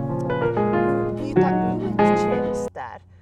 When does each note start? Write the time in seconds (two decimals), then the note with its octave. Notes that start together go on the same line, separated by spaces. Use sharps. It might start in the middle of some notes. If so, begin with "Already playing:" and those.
Already playing: A#2 C#3 C#4
0.09 F3
0.25 C#4 B4
0.41 A#2 A#3 A#4
0.57 G#3 G#4
0.73 A#2 F4
0.89 A#2
1.05 G#3
1.20 D#4
1.36 F#3 D#4 F#4
1.52 D#4
1.67 A#2
1.83 G#3
1.99 F3 G#3 G#4
2.14 G#3
2.31 B3
2.46 B3